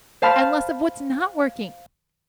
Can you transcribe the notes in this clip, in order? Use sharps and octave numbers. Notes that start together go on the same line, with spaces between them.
C5 F5 A5 B5 F6